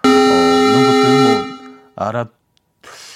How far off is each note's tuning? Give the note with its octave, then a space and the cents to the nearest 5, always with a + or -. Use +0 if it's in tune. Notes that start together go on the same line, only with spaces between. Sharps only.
C4 +0 G#4 +0 E6 +40